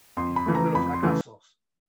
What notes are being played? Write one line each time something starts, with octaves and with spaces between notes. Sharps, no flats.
F2 C6
B5
C#3 E3 A3
A#5
F2 B5
C6
C#3 E3 A3